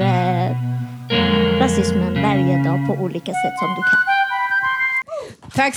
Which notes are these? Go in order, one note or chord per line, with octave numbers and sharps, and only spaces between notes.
B2
F2 D3 F#3 G#3 A#3 A#4
C#3
F#5
C6
F#6
G5
B5
G6
C6
C7